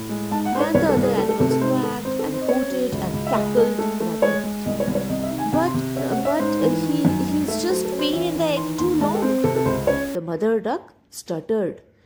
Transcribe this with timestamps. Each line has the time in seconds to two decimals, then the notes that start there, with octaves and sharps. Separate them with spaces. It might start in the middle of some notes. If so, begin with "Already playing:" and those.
Already playing: A2
0.09 G#3
0.31 G#2 A5
0.45 F#5
0.53 G#2 C5
0.60 C#5
0.74 C2 C#5
0.89 A4
0.96 C2
1.03 G#4
1.18 A3 A4
1.29 A4
1.40 C3 A4
1.51 A4
1.61 G#2 C5
1.83 D#3 A4
2.05 C4 C5
2.19 A4
2.27 C4
2.34 C5
2.41 D#5
2.48 C#4 C#5
2.70 F#3
2.92 C#2
3.13 C#2
3.27 E5
3.35 G#3 D#5
3.57 G#3 A4
3.79 A3 A4
4.00 A3
4.22 G#3 C#5
4.44 G#3
4.66 C2 D#5
4.80 C#5
4.87 C2
4.95 C#5
5.09 C3 D#5
5.19 D#5
5.24 E5
5.31 D#3
5.38 G#5
5.52 C3 G#5
5.67 C6
5.74 C3
5.96 C#4 E5
6.11 F#5
6.18 C#4
6.25 E5
6.39 G#2 C5
6.61 E3
6.83 D#3
7.05 F#2
7.27 G#2
7.48 A3 E5
7.70 F#3 C5
7.85 A4
7.92 C#4
7.99 C5
8.13 E3 E5
8.35 E3
8.57 D#3 C6
8.78 D#2 C6
9.01 G#3 A5
9.14 A4
9.22 C4 C5
9.44 C3 A4
9.56 A4
9.65 C#2 C5
9.87 C#4 C#5